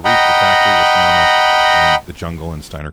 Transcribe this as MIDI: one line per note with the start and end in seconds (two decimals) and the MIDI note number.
0.05 1.95 75
0.05 1.95 78
0.05 1.95 79
0.05 1.95 82
0.05 1.95 83